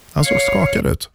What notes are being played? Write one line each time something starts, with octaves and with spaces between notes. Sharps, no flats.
C#5 F5